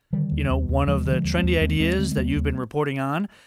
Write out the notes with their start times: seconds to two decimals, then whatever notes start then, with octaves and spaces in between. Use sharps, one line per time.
0.13 D3 D#3 G3
0.32 D#2
0.50 D#2
0.69 D#2
0.87 D#2 F3 G#3
1.03 D3 G3
1.12 F3 G#3
1.24 D#2
1.37 G#3 C4
1.43 D#2
1.61 D#2 G#3 C4
1.80 D#2 G#3 C4
1.98 D3 G#3 C4
2.11 G#3
2.17 D#2 G3 A#3
2.36 D#2